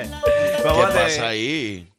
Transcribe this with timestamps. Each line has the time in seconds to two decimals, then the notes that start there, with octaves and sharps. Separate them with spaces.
0.23 D5
0.75 D5